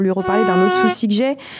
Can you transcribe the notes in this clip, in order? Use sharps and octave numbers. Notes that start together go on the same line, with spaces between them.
F#4